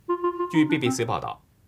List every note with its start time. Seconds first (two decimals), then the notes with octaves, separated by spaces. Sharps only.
0.09 F4
0.24 F4
0.39 F4
0.54 D#4
0.69 D4
0.85 C4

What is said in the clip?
据 BBC 报道，